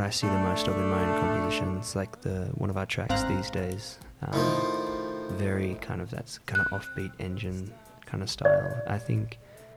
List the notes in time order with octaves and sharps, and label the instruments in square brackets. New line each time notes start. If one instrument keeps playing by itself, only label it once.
[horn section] A3 D4
[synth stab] G1 G#2 C4 F5 A#5 F#6
[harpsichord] A2 D#3 F3
[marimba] F#6
[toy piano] D5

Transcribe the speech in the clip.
I see the most of in my own compositions. Like the one of our tracks these days, um, very kind of that's kind of offbeat engine kind of style. I think